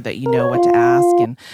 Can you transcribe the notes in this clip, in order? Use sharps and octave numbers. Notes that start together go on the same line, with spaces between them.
A#4
C#5
F4